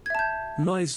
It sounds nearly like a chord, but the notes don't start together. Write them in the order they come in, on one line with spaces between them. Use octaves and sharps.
G#6 E5 A5 G6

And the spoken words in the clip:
Nós